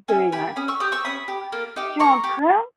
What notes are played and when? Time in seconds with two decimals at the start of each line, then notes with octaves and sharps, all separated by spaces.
0.08 C#4 E5 G#5
0.32 G4 G#5 B5
0.56 C#4 B5 D#6
0.68 C#6 E6
0.80 G4 D#6 G6
0.92 C#6 E6
1.05 C#4 B5 D#6
1.28 G4
1.52 A#3
1.76 D#4 G4
2.00 A#3 A#5 C#6
2.24 G4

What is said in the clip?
Périn. Tu es en train